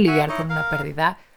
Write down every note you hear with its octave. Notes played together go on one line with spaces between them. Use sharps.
F#4 E5 F#5 G#5
D#4 E4 C#5 D#5
A#4 F5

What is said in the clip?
lidiar con una pérdida